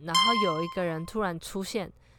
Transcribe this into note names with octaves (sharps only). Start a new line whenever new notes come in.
C6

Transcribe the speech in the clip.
然后有一个人突然出现，